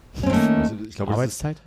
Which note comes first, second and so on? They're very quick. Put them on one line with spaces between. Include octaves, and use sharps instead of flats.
C#4 C4 D#3 A3 A#3